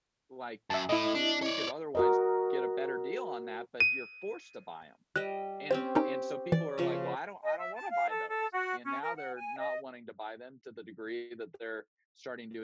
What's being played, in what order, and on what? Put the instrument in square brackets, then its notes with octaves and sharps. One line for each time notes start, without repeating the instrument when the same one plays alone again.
[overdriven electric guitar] F#2 [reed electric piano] E5 A5
[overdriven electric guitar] A2 [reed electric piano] E4 D#5
[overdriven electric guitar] D4
C#5 D5
[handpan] F#4 A#4 D#5
[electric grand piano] D#7
[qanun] G3 D#5 [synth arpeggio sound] F#6
[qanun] C4 C#4 G4 [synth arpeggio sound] C5
[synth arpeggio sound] C#4 D#4 A#4 [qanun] G4
[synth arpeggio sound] E3 [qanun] D5
[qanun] C#3 F3 C#4
[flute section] D#5
E5
A5
F5
A4
A4
F#4
C#4
A#4
F#5
G#5
D#5